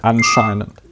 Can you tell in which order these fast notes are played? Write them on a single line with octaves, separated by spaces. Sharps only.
C7 D6 D#6 E7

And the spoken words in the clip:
Anscheinend.